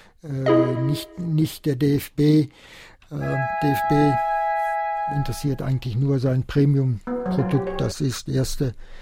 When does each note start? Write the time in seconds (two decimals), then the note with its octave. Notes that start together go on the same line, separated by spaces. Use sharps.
0.46 E4 G#4 D#5
3.21 E5 G#5
7.07 B3
7.26 F#3
7.39 F4
7.55 G4
7.67 C#5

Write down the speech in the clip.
nicht, nicht der DFB. Ähm, DFB interessiert eigentlich nur sein Premium-Produkt, das ist erste